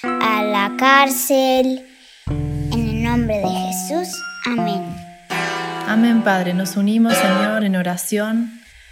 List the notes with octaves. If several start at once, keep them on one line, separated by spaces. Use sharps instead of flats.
B3 F4 E6
E1 D3
F#3
F6
F3
E2 G3 F#4
G#2 F3 C4 C#5 E6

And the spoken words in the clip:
a la cárcel. En el nombre de Jesús, amén. Amén, Padre. Nos unimos, Señor, en oración,